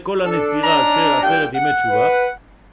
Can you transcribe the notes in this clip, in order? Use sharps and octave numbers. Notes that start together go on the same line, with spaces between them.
D4 A4
C#4 D#4 A#5
A#2 G3 G5
F#5
B4